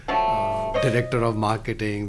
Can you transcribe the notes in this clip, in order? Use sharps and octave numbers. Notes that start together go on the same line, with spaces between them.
F3 F#3 A3
C5 C#5 D#5